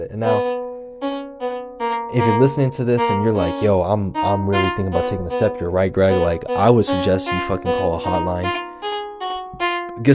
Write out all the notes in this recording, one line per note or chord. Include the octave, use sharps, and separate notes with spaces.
B3
C#4
B3
A#3
A#3
A#3
C#4
D#4
F4
B3
B3
B3
B3
C#4
F4
B3
D#4
F4
G#4
F#4
F4